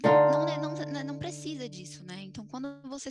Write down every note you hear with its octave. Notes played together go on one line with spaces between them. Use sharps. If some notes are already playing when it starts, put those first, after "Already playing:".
D3 D#4 F4